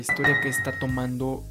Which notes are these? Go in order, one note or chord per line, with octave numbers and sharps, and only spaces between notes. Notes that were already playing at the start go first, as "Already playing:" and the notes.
B6
A#6